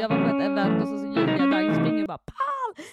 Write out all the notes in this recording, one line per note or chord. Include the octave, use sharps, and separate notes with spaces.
E2 C3 F#3 A3 C#4
F#2 E3 A3
C3 D#3 F#3 E4
D#4
C#4
D#4
C3 E3 A3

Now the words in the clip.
jag var på ett event och så, så Julia Dagg springer och bara fall!